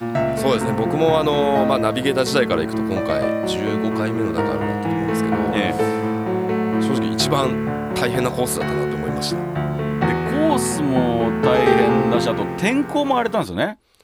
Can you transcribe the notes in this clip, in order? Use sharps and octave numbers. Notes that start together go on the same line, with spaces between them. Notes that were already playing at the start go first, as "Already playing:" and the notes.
Already playing: A#2
C#2 E5
A3
C3
F3
C#2
A3
A2 D#5
A2
F#3
A3
A2
A2
A2 D5
D#5
A2 D5
F#3
A3
A2
A2
G#2 A#4
G#2
E3
A3
G#2
G#2
A2 A4
A2
F#3
A3
A2
A2
D2
A3
D3
F#3
D2
A3
D2 F#4
A3
D3
F3
D2
A3
E2 F#4
A3
B2
F#3
E2
A3
C#2 A4
G#4
A3 G4
G#4
C3
F3